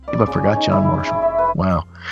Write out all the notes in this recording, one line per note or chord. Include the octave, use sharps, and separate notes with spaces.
D5
C#3
C#4
D#4
E4
C#3
E4
E5
B4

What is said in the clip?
i forgot john marshall Wow.